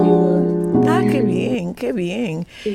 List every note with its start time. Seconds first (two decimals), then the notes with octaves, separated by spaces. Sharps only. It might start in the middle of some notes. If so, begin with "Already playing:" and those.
Already playing: F3 G#3 D4 F#4
0.73 B2 G#3 D#4 F#4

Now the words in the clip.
sin duda. Ah, qué bien, qué bien.